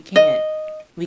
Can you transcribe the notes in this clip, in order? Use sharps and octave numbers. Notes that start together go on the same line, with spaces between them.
D#5